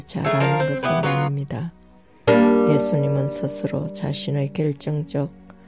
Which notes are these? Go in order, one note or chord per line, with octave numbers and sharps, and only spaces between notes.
A3 G#4 A#4
F3 A#4 D#5 F5
C4
B3 E4 G4 B4
F#3 B3 F4
G3 A#3 D4